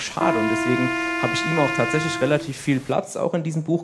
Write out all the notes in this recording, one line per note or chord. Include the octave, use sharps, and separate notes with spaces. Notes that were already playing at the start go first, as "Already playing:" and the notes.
E4 F4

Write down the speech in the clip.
schade und deswegen habe ich ihm auch tatsächlich relativ viel Platz auch in diesem Buch